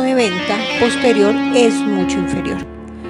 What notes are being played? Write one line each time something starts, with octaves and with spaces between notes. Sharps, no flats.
D#4
D4
C4
D4
C#4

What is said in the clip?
de venta posterior es mucho inferior.